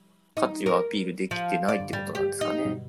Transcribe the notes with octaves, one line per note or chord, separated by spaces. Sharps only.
D#4
A#4
F3
D5
G3
G4
D#4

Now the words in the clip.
価値をアピールできてないってことなんですかね。